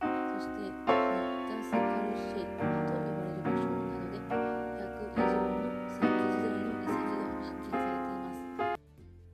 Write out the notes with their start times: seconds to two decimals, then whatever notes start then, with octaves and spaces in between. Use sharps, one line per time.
0.01 C4 D#4 F#4
0.87 C4 F4 A4 C#5 E5
1.72 G3 A#3 D4 F4 A#4
2.58 D#3 F#3 A#3 D4
3.45 B2 F#3 A#3 C#4
4.30 A#3 D4 F#4 A#4
5.16 F#3 B3 D4 G4 A#4
6.02 G3 B3 D#4 F#4
6.87 F3 G#3 C4 D#4
7.73 C4 F4 G#4
8.59 F4 G#4